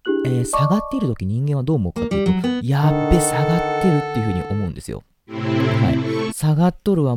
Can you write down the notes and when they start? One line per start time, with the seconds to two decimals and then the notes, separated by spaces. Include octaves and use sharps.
0.05 D4 E4 G4 G#4 F#6 F#7
0.53 D5 D#5 A5 C#6 D6
1.96 A#3
2.11 G3
2.26 F#3
2.44 B3
2.84 D3 D#3 A4 F#5
5.26 A2 C3 C4 E4
5.95 A3 C#6